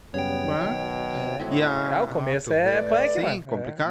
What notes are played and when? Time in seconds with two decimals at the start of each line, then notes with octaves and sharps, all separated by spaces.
0.14 F#2 C#3 G3 B3 C#4 C#5 G5
0.61 B2 D#3 F#3
1.39 A2 C4 E4 F#4 C#5 D#5 E5
2.73 A3 B4 D5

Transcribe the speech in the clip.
Ah, É. E a... Ah, o começo tu é vê, né? punk, Sim, mano. complicado.